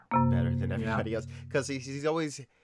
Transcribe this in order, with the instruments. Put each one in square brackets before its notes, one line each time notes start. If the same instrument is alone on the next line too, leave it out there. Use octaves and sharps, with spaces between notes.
[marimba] F#2 C3 A#3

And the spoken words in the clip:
better than Yeah. everybody else because he's, he's always